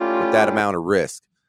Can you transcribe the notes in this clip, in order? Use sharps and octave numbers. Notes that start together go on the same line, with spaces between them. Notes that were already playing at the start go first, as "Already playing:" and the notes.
Already playing: A3 C#4 E4 F4 G4 D5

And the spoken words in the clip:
with that amount of risk.